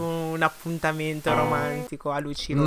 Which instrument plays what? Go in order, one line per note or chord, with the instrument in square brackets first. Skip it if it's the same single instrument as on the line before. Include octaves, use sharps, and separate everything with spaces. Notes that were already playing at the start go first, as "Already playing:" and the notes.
[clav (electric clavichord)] A#2 [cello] B3